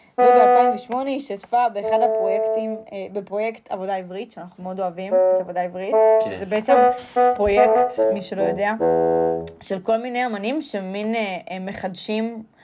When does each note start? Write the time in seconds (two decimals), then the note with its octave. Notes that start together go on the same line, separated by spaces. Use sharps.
0.19 B3
1.83 A3
5.11 F#3
5.92 A3
6.69 C#4
6.75 B3
7.16 B3
7.57 B3
7.66 A3
7.75 B3
7.98 A2
8.39 E2
8.80 E2